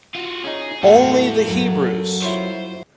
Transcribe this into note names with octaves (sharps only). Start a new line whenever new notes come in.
F4 F#4
C#4 D#4 G#4
E2 A2 E4 F#4 A4 F5
F#2 F#3
E4 F4 C5 C#5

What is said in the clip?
only the Hebrews